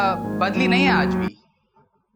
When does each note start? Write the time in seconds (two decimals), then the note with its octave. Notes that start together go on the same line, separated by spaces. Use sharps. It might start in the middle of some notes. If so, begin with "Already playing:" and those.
Already playing: G#1 F3 A#3 G#5
0.24 G#2
0.55 F#3
0.86 D#2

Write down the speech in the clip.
बदली नहीं है आज भी।